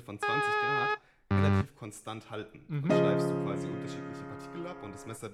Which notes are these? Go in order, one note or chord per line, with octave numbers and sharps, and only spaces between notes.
G#4
G2
C#3 F3 D#5